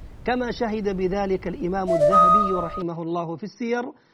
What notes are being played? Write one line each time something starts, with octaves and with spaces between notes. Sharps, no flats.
E5
D5
D#6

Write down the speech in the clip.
كما شهد بذلك الإمام الذهبي رحمه الله في السير